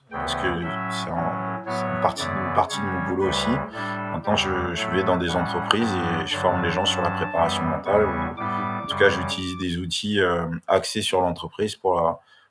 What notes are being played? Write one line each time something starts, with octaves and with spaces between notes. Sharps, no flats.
D2 C#3 E3 B3 G5
A2 F#3 C#4 E5
A2 F#3 C#4
A2 F#3 B3 C#5
F#2 C#3 E3 B3 D5
C#3 G3 C#4 C#5
D2 C#3 G3 B4
A2 G3 D4 A4
E2 C#3 G3 G4
A2 F#3 A3 A4
A2 G3 C#4 F#5
G2 F#3 B3 D4 G5
G2 D3 F#3 A5
G2 F#3 C#4
F#2 E3 G3 B3
E2 C#3 G3 B3 C#6
A2 G3 B3 D6
F#2 C#3 G3